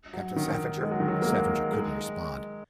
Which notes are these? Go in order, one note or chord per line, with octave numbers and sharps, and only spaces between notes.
F#3
D#3
G#3
F#3
D#3
F#3
A#3
G#3
G#3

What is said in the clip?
Captain Saffinger? Saffinger couldn't respond.